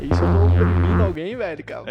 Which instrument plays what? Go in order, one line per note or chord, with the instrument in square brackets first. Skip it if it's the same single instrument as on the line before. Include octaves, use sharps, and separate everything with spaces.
[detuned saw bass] F2